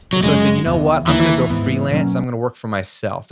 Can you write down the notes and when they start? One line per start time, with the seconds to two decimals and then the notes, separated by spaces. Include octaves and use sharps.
0.13 F#3
0.24 F#2 C#3 F#3 G#3 C#4
0.66 D#2 C#3 E3 B3
1.08 D#2 D#3 E3 A#3
1.50 G#2 E3 B3
1.91 B2 F#3 A#3 C#4